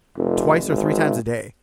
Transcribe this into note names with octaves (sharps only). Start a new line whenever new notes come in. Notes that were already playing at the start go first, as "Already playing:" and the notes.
F1
G#1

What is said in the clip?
twice or three times a day.